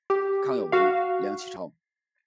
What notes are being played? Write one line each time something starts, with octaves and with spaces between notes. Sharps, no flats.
G4
F#4 F5